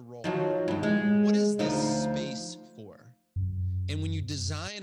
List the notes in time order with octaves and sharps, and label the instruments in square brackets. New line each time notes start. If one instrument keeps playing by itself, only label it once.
[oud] D#3 F3 F#3
E2 G2
G#3
D2 F3 D#4
[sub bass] F#2